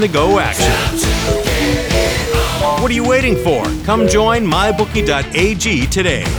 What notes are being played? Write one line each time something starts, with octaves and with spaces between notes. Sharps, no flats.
D#4
F#4 A#4 D#5 G5
E4
G#4 C5 E5
D4
F4 A4 C#5 E5
A#4
D5 F#5 A5 C6
D4
F#4 B4
D#4
F#4 A#4 C#5
C5
D#5 G5
G#4